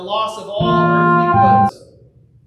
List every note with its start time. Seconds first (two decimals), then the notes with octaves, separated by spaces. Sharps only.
0.60 E3 A3 A#3 F4
1.34 A2 G3 G#3 G5